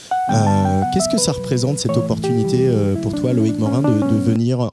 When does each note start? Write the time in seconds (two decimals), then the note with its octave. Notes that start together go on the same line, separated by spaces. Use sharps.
0.11 F#5
0.29 G2 D3 G3 B3 G5
0.47 A5
0.65 G5
0.82 C#3 F#3 B3 F#5
1.00 E5
1.18 B4
1.36 E2 B2 F#3
1.89 A2 E3 A3 C#5
2.24 G4
2.42 E2 C#3 E3 G3
2.95 E2 C#3 F#3 A3 E4
3.13 D4
3.31 C#4
3.40 E4
3.49 F#2 E3 A3 D4
3.66 C#4
3.84 D4
4.01 B2 F#3 B3 C#4